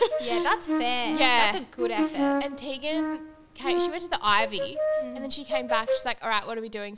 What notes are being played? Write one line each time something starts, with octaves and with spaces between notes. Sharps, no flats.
D#5
F4
D#4
D#4
F4
D#4
C#4
D#4
F4
C#5
C#5
D#5
D#5
D#5
C5